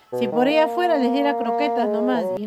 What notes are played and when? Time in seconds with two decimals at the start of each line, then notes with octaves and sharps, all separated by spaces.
0.13 B2
0.32 D#3
0.51 A#3
1.45 A#3
1.83 G#3
2.14 E3
2.21 F#3